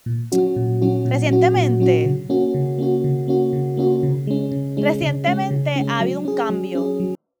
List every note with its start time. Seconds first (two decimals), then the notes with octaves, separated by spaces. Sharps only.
0.06 A#2
0.32 F#3 C#4 F#4
0.56 A#2
0.82 F#3 C#4 F#4
1.05 A#2
1.30 F#3 C#4 F#4
1.56 A#2
1.80 F#3 C#4 F#4
2.04 C#3
2.29 A#3 C#4 F#4
2.54 C#3
2.78 A#3 C#4 F#4
3.04 C#3
3.28 A#3 C#4 F#4
3.53 C#3
3.77 A#3 C#4 F#4
4.03 C#3
4.27 G#3 C#4
4.52 C#3
4.77 G#3 C#4
5.01 C#3
5.27 G#3 C#4
5.51 C#3
5.76 G#3 C#4
6.00 F#3
6.25 C#4 G#4
6.50 F#3
6.75 C#4 G#4
7.00 F#3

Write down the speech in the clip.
Recientemente. No. Recientemente ha habido un cambio